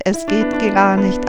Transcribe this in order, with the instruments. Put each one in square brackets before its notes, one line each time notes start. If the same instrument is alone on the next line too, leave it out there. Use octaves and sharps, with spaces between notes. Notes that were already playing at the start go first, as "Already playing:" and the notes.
[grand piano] E4
D4
B3
D4
B3